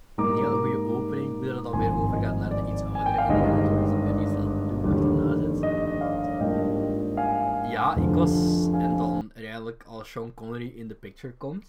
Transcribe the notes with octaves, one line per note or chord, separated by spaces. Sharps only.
G#2 G3 A#3 D#4 A#5 D6
G#1 G2 F3 G#5 C6
D#5
D5
G#5
G5
F5
G1 G2 D#3 G#3 D4 D#5
D5
F1 D#2 D3 G3
D#5
D5 F5
G#2 G3 A#3 D4 F4 D#5 G5
F5 G#5
F1 F2 D3 F3
F5 G#5